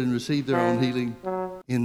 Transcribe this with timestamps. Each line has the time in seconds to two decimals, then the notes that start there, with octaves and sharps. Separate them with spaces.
0.52 F3
1.24 F#3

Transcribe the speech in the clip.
and receive their own healing in